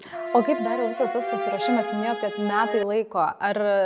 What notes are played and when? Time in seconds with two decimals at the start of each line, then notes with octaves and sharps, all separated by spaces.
0.12 F4 F5
0.16 E5
0.97 F#4 F5
1.18 F5
1.25 G4
1.39 F5
1.54 G#4
1.60 F5
1.82 G#4
2.66 D#5